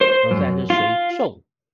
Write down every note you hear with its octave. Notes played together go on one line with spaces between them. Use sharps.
C5
F#2
F4